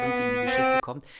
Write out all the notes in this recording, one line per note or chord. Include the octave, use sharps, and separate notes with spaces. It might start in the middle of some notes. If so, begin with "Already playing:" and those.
Already playing: B3
C4